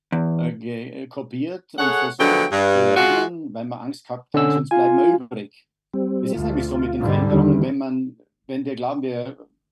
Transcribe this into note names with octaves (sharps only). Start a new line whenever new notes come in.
E2
A3 G#4 C#5 F#5
D3 F3 F#3 G#3 B3 G5
G2
G#3 F4 F#4
D3 C#4 E6
F4 G#5
G3 C4
D2 F4
G#2 D3 G3
E2 D3 D#3 G3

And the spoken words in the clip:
äh, kopiert und versucht zu lernen, weil wir Angst gehabt haben, sonst bleiben wir übrig. Das ist nämlich so mit den Veränderungen, wenn man, wenn wir glauben, wir